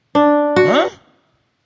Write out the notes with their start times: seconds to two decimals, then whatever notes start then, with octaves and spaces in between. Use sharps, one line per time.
0.15 D4
0.56 F#4